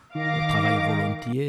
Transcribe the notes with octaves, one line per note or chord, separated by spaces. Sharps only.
D#3 F5 D6 A#6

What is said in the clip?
travaillent volontiers?